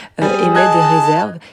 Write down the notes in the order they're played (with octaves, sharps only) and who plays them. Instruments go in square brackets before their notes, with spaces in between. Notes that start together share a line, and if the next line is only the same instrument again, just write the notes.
[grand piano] G3 [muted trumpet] G#4 [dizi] G#5
[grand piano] D#5 F#6 G#6 [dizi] A5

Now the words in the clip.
euh, émet des réserves